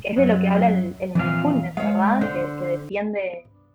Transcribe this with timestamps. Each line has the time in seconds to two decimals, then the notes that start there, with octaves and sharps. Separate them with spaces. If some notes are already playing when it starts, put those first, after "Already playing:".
0.17 F#2 F#3
1.15 F2 A#2 E3 F5
1.77 G#3 C#5 F5
2.21 D3 C5